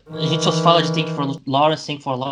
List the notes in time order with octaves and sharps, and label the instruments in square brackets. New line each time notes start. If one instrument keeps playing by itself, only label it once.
[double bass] D#3 E3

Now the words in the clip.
A gente só fala de Tank for Lawrence, Tank for